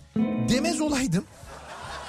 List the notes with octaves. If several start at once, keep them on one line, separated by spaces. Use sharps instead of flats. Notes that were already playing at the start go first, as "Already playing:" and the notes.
A3 B3 D4 D#4 C5